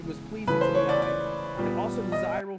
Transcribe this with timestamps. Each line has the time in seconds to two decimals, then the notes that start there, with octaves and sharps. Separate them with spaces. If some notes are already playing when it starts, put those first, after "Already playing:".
Already playing: C#3 E3 G#3 B3
0.47 C#3 E3 A3 B4
0.61 C5
0.75 C#5
0.89 D5
1.02 D5
1.57 A#2 G3 B3
2.12 D#5